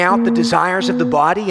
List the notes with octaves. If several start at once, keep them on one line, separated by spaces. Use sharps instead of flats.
A#3
B3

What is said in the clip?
out the desires of the body